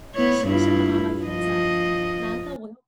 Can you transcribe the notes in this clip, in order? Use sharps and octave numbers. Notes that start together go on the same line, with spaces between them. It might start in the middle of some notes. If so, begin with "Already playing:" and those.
B3 E4 C#5
G2 E4 F4
F3 D#5